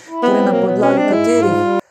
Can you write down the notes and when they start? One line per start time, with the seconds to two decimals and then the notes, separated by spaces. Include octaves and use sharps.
0.08 E4
0.23 B3 C4
0.38 F#3
0.52 B2 A#3
0.67 B2 B3
0.82 C4 C#4
0.98 G#3 D4
1.13 G#2 E4
1.28 G#2
1.43 G3 F4
1.58 G3